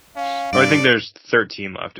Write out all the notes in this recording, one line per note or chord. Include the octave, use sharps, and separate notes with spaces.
C#4 F5
G2 D5 D7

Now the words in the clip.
or I think there's 13 left.